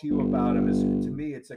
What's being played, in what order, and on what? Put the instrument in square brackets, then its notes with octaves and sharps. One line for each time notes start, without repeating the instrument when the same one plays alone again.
[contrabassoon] G1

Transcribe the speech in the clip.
to you about him is, to me, it's a